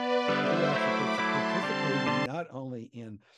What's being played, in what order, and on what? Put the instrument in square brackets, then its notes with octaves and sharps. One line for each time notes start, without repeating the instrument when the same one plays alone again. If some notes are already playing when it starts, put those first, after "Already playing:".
Already playing: [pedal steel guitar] B3 [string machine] B4 D5
[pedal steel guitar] D3 G3 B3 [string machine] C5 E5
[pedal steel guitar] F#3 A3 E4 [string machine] B5 D6
[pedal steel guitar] F#3 A3 E4 [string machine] A5 C6
[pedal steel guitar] D3 G3 C4 [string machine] A5 C6
[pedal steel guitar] D3 G3 C4